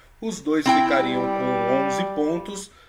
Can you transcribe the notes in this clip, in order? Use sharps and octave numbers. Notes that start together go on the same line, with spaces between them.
C4 E4 G5
G3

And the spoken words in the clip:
Os dois ficariam com 11 pontos,